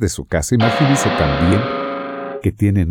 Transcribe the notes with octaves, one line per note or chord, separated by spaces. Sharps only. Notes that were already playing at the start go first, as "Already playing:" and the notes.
G4 G#4 B4 C#5 F5 G5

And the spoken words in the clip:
de su casa. Imagínense también que tienen